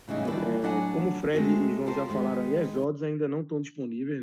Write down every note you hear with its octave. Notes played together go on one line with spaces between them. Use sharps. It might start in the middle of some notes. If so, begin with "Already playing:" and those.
A2 C#3 E3 G3 D#4
D#2 E3 G3 D4 E4 D5
A2 F#3 D4 D#5 F#5 G#5
G#3 A3 C4 F#4
F4 G4 A4 A#4 C5
D#3 G#3 B3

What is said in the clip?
é, como o Fred e João já falaram aí, as odds ainda não estão disponíveis,